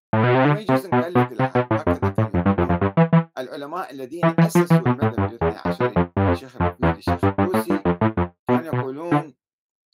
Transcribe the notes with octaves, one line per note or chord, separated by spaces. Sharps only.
A2
B2
C3
D3
C3
B2
B2
C3
B2
A2
F2
G2
A2
F2
G2
F2
F2
G2
E3
E3
E3
E3
F3
E3
B2
A2
G2
E2
F2
B2
F2
G2
F2
F2
E2
F2
G2
G2
A2
G2
F2
A2
F2
B2
B2
D3